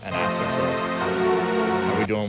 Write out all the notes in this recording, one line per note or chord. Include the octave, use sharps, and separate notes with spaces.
C3 F3 A3 C5 D#5
F#2 F3 A3 F#4 A#4
F#4 A#4